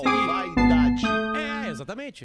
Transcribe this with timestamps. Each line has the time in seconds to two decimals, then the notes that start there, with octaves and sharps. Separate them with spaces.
0.05 C4 G#4 D6 D#6 C7 D7
0.56 G#1 B3 A5 C7
1.03 A3 D#6 G6